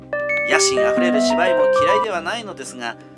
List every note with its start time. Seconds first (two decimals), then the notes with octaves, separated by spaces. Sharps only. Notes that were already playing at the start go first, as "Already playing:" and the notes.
0.13 D5
0.29 C#7
0.52 G4
0.77 D#5
0.97 B3
1.14 E5
1.30 A#5
1.47 C5
1.60 C5
1.76 D6
1.89 B5